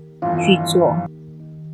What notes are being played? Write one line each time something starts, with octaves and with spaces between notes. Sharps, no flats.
G1 F2 E3 F4